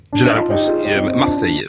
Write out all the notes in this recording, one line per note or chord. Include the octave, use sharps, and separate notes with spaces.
D4
D#4
F4
D#4 G4
F4 G#4
D#4 G4
C4 D#4
C4 D#4
D4 F4
D4 F4